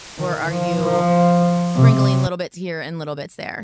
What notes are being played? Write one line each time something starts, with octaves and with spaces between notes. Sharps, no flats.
D#3
F3
F3
C3